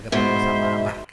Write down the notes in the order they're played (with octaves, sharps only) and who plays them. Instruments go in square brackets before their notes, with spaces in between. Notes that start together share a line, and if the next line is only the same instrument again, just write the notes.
[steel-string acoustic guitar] G#2 B2 [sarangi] C5 [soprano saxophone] E5